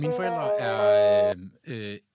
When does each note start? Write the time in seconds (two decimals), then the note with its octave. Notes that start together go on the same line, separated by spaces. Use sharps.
0.03 B3
0.23 A#3
0.41 G#3
0.60 G3
0.78 G#3